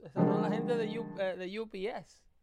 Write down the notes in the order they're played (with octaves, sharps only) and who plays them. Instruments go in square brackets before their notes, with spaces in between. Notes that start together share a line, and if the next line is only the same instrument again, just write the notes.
[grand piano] D3 D#3 F3 G3 G#3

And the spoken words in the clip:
Esas son la gente de, U- eh, de UPS.